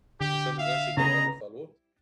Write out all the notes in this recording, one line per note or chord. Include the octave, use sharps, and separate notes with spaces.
D3 G4
E5 F5
C#3 B3 G#4 D#5 A#5